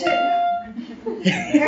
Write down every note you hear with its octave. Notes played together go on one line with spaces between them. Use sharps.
F5